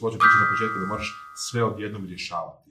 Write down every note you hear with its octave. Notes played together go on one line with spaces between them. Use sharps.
D6 D#6 F6 G6 B6